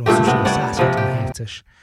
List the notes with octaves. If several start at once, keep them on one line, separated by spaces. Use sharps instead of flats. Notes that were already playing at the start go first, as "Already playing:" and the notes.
G2 A#2 A3 G4
C3 B3
G3 C#5 D5 F#5
C3 F3 A#3
G4